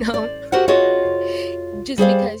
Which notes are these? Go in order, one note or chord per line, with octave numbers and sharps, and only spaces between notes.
D5
F#4 G4 A#4 C5 F#5
F4 F#4 G#4 C#5 D#5 F#5
G3 G#4 C5 F5